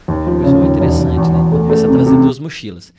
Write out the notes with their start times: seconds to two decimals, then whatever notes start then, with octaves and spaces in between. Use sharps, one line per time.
0.08 D#2
0.27 F3
0.44 C#3
0.62 D#2
0.80 E1
0.98 E1
1.17 E2
1.34 E2
1.52 A3
1.70 A3
1.88 C3
2.06 C3